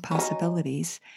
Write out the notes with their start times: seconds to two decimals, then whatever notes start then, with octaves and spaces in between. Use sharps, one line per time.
0.11 C#4
0.15 F#3
0.19 D#4